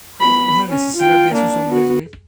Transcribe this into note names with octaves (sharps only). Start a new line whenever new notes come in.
B3 B5
C#4
F4 G5
A#3 D4
B3 F#4